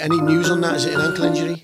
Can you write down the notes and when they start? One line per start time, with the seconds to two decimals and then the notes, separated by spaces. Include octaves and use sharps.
0.10 D#6
0.18 D4 F4
0.27 F6
0.44 F#3 F#6
0.69 D4 F4
0.95 F#3 F6
1.21 D4 F4